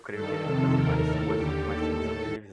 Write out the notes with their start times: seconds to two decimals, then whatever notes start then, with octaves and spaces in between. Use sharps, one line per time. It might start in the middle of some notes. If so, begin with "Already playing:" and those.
0.13 G2 D#3 A4
0.44 F2 C3 D#3
0.75 D#2 D#3 A#4
1.05 A2 A4
1.37 D#2 D3 G4
1.67 D#2 D#3 A4
1.98 A2